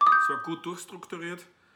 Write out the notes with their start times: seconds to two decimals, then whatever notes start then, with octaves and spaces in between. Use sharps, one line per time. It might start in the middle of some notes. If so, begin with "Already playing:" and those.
0.01 D6
0.07 D#6
0.12 G6